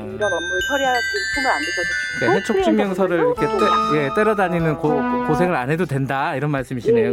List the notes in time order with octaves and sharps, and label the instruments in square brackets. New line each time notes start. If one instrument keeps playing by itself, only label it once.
[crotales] G6
F#7
B6
A6
C7
F7
F#6
[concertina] A3 A4 E6
[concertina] A3 E6 [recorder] D#6
[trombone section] E3
B3